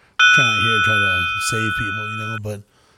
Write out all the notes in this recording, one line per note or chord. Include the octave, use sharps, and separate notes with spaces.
E6 F#6 D#7 G7